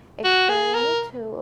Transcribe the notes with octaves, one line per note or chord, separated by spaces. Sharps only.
F#4
G#4
A#4